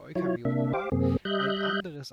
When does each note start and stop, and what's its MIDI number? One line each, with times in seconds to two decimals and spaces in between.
0.16 0.35 54
0.16 0.35 64
0.16 0.35 65
0.16 0.35 73
0.45 0.73 48
0.45 0.73 58
0.45 0.73 62
0.45 0.73 76
0.73 0.89 67
0.73 0.89 72
0.73 0.89 77
0.73 0.89 86
0.92 1.17 42
0.92 1.17 48
0.92 1.17 58
0.92 1.17 60
0.92 1.17 68
1.25 1.80 55
1.25 1.80 75
1.25 1.80 76
1.25 1.80 90
1.25 1.80 91